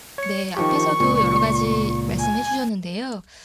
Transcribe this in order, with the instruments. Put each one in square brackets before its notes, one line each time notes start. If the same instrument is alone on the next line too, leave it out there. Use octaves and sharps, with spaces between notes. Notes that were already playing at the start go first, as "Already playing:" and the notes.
[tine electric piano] C#5 C#7
[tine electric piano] D#3 F3 G4 [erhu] C#6
[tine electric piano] C#2 A#2
[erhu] G#5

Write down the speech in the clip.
네, 앞에서도 여러 가지 말씀해 주셨는데요.